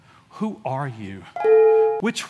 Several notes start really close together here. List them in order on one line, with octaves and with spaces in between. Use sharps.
F5 G#5 A4